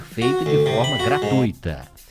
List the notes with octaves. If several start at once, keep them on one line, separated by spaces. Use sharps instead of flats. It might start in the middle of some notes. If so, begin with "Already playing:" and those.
F#4
D2
C3
B5
F#4
G#2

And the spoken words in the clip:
feita de forma gratuita.